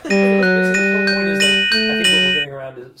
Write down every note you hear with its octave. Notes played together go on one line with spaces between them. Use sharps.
G3 A#6 D#7
F#3 F#6
G3 A#6 D#7
G6
A#6 D#7 F#7
A3 G6
F#3 A#6 D#7 F#7